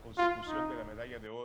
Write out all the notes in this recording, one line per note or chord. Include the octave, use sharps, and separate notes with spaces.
F4
D#4